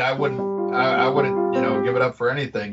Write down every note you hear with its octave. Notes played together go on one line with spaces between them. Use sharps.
G3
G3
F4
C4
G3
G3
F4
C4
G4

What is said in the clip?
I wouldn't I, I wouldn't you know give it up for anything.